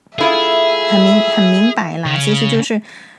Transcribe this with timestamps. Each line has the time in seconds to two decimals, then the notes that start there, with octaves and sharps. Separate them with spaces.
0.18 A3 E4 F4 G#4 E5
2.06 C#3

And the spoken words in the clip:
很明很明白啦，其实就是